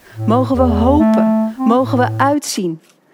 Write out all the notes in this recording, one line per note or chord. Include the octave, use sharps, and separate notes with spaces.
A2
E2
A3
C4
A2